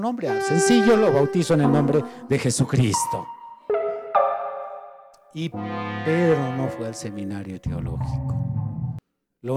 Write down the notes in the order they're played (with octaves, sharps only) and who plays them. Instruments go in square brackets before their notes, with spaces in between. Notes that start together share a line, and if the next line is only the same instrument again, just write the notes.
[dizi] G4
[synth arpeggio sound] A#3 B3 F4
A#5
G#4 E5
C#5 D5 F5 G5 D6
[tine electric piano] G#2 [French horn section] F3 B3
[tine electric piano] F6 A6 B6
E4 C#5
[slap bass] D3 F#3 A#3 B3
C#2 G2 B2
A2 C3 C4 C#4
A2 C3 F3 A3
G#2 D3 A3 B3
B2 E3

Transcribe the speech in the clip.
nombre. Ah, sencillo, lo bautizo en el nombre de Jesucristo. Y Pedro no fue al seminario teológico. Lo